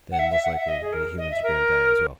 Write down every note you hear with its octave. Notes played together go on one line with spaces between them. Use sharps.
F#5
E5
E5
F#5
E5
D#5
G#4
A#4
D#5
E5
A#4